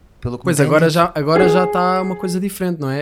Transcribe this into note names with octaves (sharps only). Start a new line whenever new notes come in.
G#4